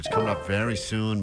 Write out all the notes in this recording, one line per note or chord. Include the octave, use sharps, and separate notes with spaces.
D#5
A4
D#5
C5